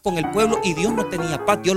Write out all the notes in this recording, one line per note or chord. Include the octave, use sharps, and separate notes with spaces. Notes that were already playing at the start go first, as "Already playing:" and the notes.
G#5
F2 D3 F#5
F5
G#4
F1 A4
G#4
F2 D3 A4
B4
A1 F4
G#4
A2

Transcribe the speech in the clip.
con el pueblo y Dios no tenía paz. Dios